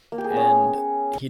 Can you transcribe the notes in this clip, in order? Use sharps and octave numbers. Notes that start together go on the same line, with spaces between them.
A#3
G4
G#4
B3
C#4